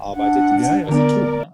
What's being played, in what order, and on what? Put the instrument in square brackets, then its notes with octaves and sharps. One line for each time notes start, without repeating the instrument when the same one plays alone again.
[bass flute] D4 [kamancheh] F#5
[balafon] D3 B3 [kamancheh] A#4 D5